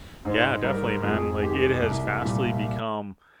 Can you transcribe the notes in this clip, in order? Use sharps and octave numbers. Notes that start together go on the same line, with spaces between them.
G#2 C5
G3 A#4
F2 G#4
D#3 G#3 G4
C2
A#2 G3